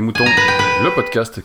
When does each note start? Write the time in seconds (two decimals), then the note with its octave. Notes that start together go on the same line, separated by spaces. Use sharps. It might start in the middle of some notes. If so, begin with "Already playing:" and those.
0.15 G#5
0.26 A#5
0.37 B4
0.48 G5
0.59 B4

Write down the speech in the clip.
moutons, le podcast